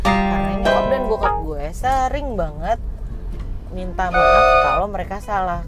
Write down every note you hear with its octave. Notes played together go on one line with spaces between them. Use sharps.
G3 F4 G4 A#5 D6 D#6 C7
E3 G#3 B4 C5 D#5 E5 G5
G#4 A#4
C5 D5 E5 F#5 D#6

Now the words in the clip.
Karena nyokap dan bokap gue sering banget minta maaf kalau mereka salah.